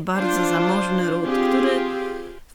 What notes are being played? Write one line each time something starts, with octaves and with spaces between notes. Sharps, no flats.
D4 F4 C5
C4 F4 G4 G#4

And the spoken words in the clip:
bardzo zamożny ród, który w